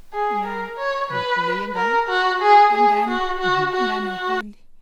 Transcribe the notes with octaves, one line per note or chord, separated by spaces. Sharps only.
G#4
A#4
C#5
B4
A#4
F#4
G#4
G#4
F#4
F#4
F#4
F#4